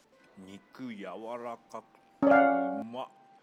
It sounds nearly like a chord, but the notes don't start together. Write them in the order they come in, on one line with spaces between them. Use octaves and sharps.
C#4 D5 F5 F#5